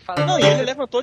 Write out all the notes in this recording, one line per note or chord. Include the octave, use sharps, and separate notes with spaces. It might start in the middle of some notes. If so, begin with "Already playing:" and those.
D3
D3 G3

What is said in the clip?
fala que. Não, e você- ele levantou